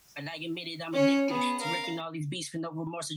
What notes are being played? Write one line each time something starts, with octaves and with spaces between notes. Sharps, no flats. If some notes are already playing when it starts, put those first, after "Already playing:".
C#4 C#5
B3 G#4
A#4 F5